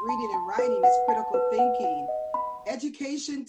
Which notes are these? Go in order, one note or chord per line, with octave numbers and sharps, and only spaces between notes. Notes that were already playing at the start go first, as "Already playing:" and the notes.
Already playing: C6
A5
A5
B4
F#5
A5
B4
F#5
F#5
D#5
B5